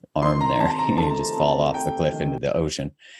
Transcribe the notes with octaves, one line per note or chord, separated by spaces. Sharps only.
D#3 C6
A#5
A#5
C3 A5
A#5
A3 A5
C3
A3 G5
D#3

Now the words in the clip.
arm there. you just fall off the cliff into the ocean